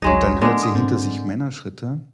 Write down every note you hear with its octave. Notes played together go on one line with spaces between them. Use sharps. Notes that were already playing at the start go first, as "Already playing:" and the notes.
A1 D2 F#3 G#3 D#4
D3 G#3 A3 B3 A#4
D#6
G#2 C4 D4